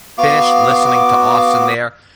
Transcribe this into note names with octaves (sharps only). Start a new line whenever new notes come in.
B3 F#4 F5 D6
F5